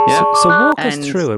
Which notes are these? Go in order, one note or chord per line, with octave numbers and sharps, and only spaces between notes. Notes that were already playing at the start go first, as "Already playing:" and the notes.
Already playing: G#4 D5 A5 C#6
D5 C#6
D6
D5
F#6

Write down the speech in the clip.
Yeah. So, so walk us through it.